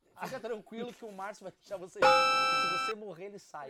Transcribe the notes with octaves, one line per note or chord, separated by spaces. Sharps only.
C5 G5 G#5 D#6 E6